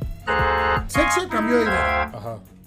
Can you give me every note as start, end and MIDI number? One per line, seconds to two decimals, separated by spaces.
0.27 0.76 38
0.27 0.76 68
0.27 0.76 69
0.27 0.76 72
0.27 0.76 82
0.27 0.76 90
0.94 1.17 75
0.94 1.17 77
0.94 1.17 80
0.94 1.17 84
0.94 1.17 85
1.30 1.64 63
1.30 1.64 64
1.65 2.03 38
1.65 2.03 72
1.65 2.03 76
1.65 2.03 77
1.65 2.03 79
1.65 2.03 92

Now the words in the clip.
eh, sexo a cambio de dinero. Ajá.